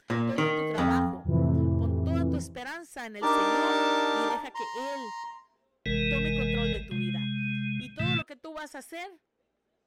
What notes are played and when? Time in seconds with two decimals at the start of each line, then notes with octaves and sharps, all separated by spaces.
0.10 A#2
0.38 D#3
0.78 F2
1.24 F2 A2 C3 E3
3.22 D4 D#4 G4 A#4 A5 D6
4.55 A#5 C6
5.86 G#1 C3 E3 G#3 A#4
6.91 C3 G#3
7.99 A2 C3 E3 A3